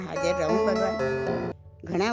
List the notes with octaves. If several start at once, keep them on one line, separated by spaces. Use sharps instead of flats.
C#4
A3
E5
C3
A#1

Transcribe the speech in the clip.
હાજર રહું ભગવાન. ઘણા